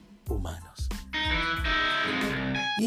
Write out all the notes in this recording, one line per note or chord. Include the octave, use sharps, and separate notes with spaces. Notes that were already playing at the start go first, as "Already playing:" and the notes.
D#4
E3
D#4 E5
F2 G#3
C2
G#5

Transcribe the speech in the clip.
humanos. Y